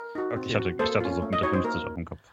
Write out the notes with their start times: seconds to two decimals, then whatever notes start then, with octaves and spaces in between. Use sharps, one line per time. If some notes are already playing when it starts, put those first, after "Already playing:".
Already playing: A#4
0.15 D#4 F#4
0.36 C4
0.58 F#4
0.79 A#3 A4 C5
1.00 C#4 F4
1.22 A3
1.33 D#5
1.43 D#4 F#4 C#5
1.53 C5
1.64 A#3 A#4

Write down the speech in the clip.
Okay. Ich hatte, ich hatte so Mitte 50 auf dem Kopf.